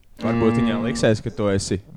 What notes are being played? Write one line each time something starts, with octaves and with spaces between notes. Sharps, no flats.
A#2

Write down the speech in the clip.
Varbūt viņai liksies, ka tu esi